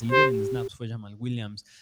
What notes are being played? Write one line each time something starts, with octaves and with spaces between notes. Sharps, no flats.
G4 C5